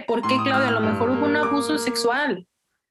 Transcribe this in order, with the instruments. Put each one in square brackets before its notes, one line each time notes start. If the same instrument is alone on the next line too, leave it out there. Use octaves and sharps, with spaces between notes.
[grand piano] A#5
A2 C6
D#6
A2 F6
F6
G2
A#3
A#3 D6
A#3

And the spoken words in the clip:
¿Por qué, Claudia? A lo mejor hubo un abuso sexual.